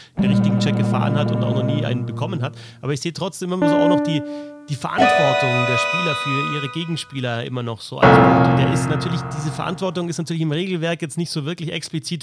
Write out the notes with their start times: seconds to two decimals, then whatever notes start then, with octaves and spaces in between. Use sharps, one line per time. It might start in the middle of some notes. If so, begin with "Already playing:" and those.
0.19 A#2 G3 G#3
3.62 D4
4.98 B4 D5 E5 F#5 D#6
8.02 C2 F2 A#2 A3 C#5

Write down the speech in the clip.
einen richtigen Check gefahren hat und auch noch nie einen bekommen hat. Aber ich sehe trotzdem immer so auch noch die, die Verantwortung der Spieler für ihre Gegenspieler immer noch so als Punkt. Und der ist natürlich, diese Verantwortung ist natürlich im Regelwerk jetzt nicht so wirklich explizit